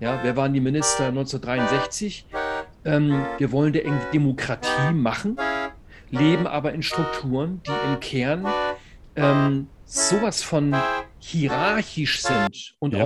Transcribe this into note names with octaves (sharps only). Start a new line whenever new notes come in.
F4 A4 C5
G4 A#4 D5
D#4 G4 B4 D5
D#4 G4 A#4 C#5 F#5
A#3 C#4 F4 A4
C#4 F#4 B4
B3 D#4 G4
C#4 E4 G#4 C#5 F5
C#4 F#4 A#4 D5
F#4 A#4 D#5
F#4 A#4 D5
D4 F#4 B4 D5
E4 G4 C5 D#5
C#4 E4 A4
E4 G#4 C5 E5 G5
D4 F#4 A4
F4 A4 C#5 F5 A5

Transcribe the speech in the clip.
Ja, wer waren die Minister 1963? Ähm, wir wollen da irgendwie Demokratie machen, leben aber in Strukturen, die im Kern ähm, sowas von hierarchisch sind und ja.